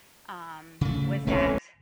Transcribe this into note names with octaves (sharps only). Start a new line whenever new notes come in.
C#3 A3
D1 B1 E3 A3 C4 C#4